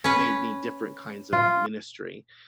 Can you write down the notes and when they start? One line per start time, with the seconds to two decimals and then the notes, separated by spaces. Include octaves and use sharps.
0.04 C#4 B4
1.33 F4